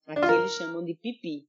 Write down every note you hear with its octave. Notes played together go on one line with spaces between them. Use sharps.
D4
F4
A#4